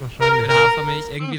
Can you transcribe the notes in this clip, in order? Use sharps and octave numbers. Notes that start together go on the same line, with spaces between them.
A#4
A#4